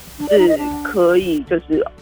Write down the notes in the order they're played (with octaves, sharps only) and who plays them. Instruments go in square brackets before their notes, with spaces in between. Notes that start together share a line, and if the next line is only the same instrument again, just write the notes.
[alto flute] D4
D5
D#4
D#5
D4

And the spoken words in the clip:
是可以，就是